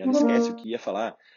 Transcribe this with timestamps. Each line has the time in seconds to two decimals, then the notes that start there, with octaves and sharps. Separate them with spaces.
0.04 C4
0.13 D4
0.22 A#3